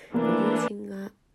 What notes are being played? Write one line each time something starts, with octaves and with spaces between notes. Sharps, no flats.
E3 A3 A#3 D4